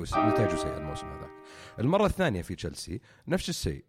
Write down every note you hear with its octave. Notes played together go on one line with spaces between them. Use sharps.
D#4 G4 E5 G5 D6 D#6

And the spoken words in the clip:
نتائجه سيئة الموسم هذاك. المرة الثانية في تشيلسي نفس الشيء.